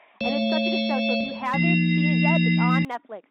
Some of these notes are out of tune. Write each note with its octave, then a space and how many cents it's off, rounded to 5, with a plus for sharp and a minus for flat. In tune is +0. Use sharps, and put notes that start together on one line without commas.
A3 +0 C#5 -10 F5 -45
F3 -35 A#3 +0 D#4 +5